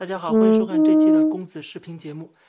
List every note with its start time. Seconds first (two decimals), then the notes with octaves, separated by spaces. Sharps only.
0.31 A3
0.73 D#4